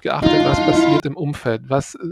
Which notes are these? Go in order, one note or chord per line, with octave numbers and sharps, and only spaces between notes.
D#4 F4
D4
D#4
E4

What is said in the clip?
geachtet, was passiert im Umfeld, was,